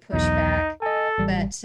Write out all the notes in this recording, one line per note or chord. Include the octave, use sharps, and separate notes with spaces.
B1 E2 D#4
A4 D#5 G#5
A1 G3